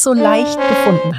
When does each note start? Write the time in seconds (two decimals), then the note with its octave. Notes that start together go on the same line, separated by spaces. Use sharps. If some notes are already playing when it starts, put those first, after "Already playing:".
0.18 D4
0.59 C#4 C5